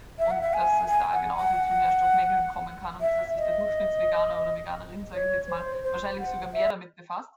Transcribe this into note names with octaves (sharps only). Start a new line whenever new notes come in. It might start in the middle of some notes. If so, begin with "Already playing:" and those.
E5
F#5
E5
G#5
G#5
F#5
F#5
E5
D#5
C#5
C5
C5
F#5
E5